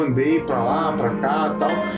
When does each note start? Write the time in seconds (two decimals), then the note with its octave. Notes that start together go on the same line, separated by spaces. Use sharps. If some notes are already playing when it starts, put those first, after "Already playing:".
Already playing: C#3 D#4
0.10 F3
0.30 A#3
0.50 G2
0.70 D#3
0.89 G#3
1.10 F3
1.30 G#3
1.49 C4
1.61 D#4
1.69 G2 F4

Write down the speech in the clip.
andei pra lá, pra cá, tal.